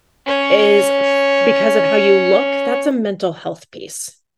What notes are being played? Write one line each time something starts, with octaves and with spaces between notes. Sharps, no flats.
C#4 C#5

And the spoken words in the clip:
is because of how you look that's a mental health piece